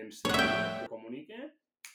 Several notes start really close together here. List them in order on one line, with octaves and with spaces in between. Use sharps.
C#5 F#5 E5 G5